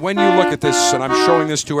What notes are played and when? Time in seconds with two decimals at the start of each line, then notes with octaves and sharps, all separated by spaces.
0.17 D4 F4
0.63 D4 F4
1.09 D#4 F#4